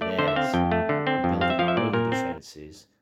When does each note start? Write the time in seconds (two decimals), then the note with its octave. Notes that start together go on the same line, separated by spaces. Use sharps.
0.01 A3 D5
0.18 D3 C5
0.28 E5
0.36 C4 F5
0.54 F2 G5
0.71 A3
0.89 D3
1.07 C4
1.24 F2
1.41 C4 F5
1.50 E5
1.59 F3 F5
1.68 E5
1.77 A#2 D5
1.93 A#2 A#4
2.12 C4